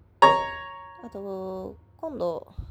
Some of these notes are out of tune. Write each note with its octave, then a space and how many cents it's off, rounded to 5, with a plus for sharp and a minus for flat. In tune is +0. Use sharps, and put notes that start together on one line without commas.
C#5 +0 A#5 +0